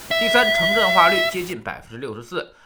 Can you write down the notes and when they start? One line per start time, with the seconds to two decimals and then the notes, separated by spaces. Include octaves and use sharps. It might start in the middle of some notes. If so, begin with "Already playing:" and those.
0.11 E5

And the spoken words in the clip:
第三，城镇化率接近百分之六十四。